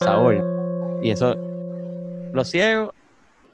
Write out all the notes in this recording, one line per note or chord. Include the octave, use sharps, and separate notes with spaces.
F3 C5 C#5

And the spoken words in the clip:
sabor. Y eso los ciegos